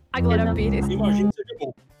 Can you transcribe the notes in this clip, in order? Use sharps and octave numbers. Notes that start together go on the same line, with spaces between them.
F2
C#2
G#3